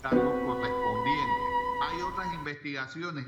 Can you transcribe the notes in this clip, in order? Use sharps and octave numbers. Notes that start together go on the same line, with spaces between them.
B3 C4 F#4 B5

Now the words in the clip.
cargos correspondientes. Hay otras investigaciones